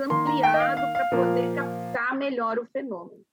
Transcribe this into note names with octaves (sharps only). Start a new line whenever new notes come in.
D#3 A#3 C6
A#5
G5
D#5
F5
F5
F5
A#2 F3 A#3